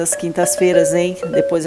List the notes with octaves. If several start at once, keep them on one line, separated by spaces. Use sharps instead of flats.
D5
D5
D5
C#5
B4
C#5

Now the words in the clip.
às quintas-feiras, hein? Depois